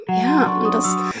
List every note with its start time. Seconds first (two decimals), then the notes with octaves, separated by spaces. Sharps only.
0.09 F#3 F#5
0.27 C6
0.46 D4 C#6
0.65 D#6
0.84 F#3 E6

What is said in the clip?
Ja, und das,